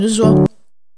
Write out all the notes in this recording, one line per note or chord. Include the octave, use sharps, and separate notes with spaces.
D3 F#3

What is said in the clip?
就是说。